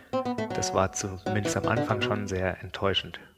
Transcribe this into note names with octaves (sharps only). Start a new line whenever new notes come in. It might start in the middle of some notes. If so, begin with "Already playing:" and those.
C4
B3
A3
F#3
F#3
E3
E3
D3
B2
B2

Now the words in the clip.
das war zumindest am Anfang schon sehr enttäuschend,